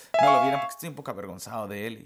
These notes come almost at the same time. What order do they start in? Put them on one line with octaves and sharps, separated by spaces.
E5 G#5 F5 C#6